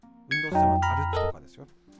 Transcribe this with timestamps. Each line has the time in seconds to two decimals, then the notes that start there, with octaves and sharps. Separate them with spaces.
0.31 G#6 C#7
0.52 F2 F#3 D#4 G5
0.82 A#5 B5 F6
1.13 A4 A#4 D#5